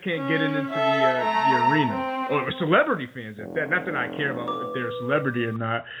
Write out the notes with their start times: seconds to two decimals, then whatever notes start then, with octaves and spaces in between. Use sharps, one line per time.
0.16 C#4
0.70 A4 E5
1.20 A3 A#5
1.91 C4
3.38 F1
4.48 B4 D6